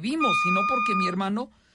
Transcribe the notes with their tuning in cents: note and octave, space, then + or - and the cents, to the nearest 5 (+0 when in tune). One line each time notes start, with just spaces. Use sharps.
D#6 -35